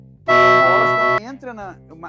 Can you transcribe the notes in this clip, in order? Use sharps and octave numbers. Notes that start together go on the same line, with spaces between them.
B2 E5
B2
B2